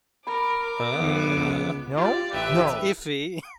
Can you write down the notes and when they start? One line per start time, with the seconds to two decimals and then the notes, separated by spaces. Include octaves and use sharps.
0.27 A#4 B5 D6
0.91 B3
1.37 C#2
1.98 F4 G4 D5
2.33 A1 G4 B4 E5